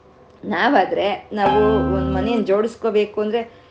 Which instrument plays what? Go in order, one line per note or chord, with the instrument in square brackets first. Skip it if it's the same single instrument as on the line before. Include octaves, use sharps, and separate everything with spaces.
[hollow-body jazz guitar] D#2 G#5 [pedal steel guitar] C4 G5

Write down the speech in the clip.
ನಾವಾದರೆ ನಾವು ಒಂದು ಮನೆಯನ್ನು ಜೋಡಿಸ್ಕೋಬೇಕು ಅಂದರೆ